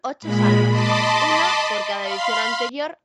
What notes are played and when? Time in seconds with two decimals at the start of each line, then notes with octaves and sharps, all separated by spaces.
0.21 A#2 G#3 B5
0.67 D#5 A5 B5 C6 D6
2.01 F5 B5 C6